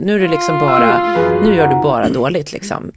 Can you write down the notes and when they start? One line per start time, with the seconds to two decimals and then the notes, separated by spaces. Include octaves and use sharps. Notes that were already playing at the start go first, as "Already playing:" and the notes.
0.21 F4
0.68 E6
1.15 F#2 G#4 B4
1.55 D#4 F#5 A#5